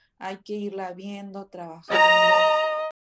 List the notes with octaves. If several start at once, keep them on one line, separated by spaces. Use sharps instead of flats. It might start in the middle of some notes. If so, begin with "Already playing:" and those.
D#5 A#5